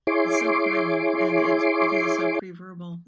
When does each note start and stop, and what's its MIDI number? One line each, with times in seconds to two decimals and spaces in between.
0.07 2.39 64
0.07 2.39 68
0.07 2.39 73
0.07 2.39 84
0.07 2.39 86